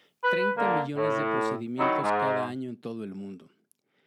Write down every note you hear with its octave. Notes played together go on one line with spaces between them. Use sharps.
B4
D3 A#3
A2
D#3 F#3 D#4 E4
G#2